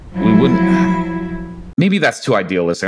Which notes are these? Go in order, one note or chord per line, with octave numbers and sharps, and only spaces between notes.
F3 F#3 E4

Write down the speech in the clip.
we wouldn't. Maybe that's too idealistic.